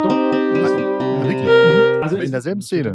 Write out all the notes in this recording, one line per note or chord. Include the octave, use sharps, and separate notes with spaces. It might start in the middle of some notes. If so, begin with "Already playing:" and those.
Already playing: D#4
C4 G4
C4
G3
G3
C3
C3
G4 A#4
G4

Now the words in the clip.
Doch, das ist so. Ja, ja wirklich? Mhm. Also in derselben Szene.